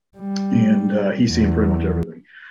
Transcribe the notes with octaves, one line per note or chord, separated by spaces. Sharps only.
G3
E2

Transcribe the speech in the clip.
and uh, he's seen pretty much everything.